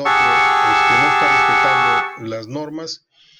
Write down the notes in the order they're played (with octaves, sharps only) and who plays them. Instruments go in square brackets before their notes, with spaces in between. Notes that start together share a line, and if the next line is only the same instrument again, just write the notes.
[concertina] G4 G#4 F#5 A5 C#6 E6